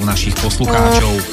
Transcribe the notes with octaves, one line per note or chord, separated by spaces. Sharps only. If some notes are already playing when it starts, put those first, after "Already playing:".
A#3